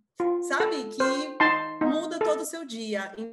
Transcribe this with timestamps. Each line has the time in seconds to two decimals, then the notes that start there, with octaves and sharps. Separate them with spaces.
0.20 F4
0.60 A4
1.00 C5
1.40 D#4 A5 C6
1.81 D#4
2.21 A4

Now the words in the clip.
sabe, que muda todo o seu dia.